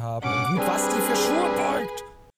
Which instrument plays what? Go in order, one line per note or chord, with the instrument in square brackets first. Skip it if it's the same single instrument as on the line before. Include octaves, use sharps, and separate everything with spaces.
[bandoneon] G2 C#4 [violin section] F#5 D6
[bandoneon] G3 C4 D4 [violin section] G#4 B4 G#5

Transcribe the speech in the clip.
haben und mit was die für Schuhe beugt.